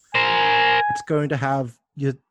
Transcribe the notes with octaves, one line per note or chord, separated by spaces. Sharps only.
A#4 C5 G#5